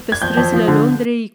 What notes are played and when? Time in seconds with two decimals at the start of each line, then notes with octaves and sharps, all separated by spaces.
0.12 G#6
0.22 F2 G6
0.37 F2
0.53 F3
0.68 D3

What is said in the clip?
pe străzile Londrei